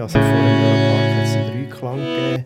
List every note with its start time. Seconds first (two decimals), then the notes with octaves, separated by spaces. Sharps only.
0.15 A2 C#3 C#4 F#4
1.95 B3 E4